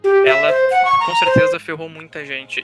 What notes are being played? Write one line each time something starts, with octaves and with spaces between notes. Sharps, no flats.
G4
E5
C5
F#5
C#6
A#5
C5